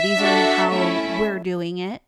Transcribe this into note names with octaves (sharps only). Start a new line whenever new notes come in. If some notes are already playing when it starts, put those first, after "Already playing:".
Already playing: E5
D4 F#4 A4
A3 C#4 E4 E5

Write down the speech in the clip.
These are how we're doing it.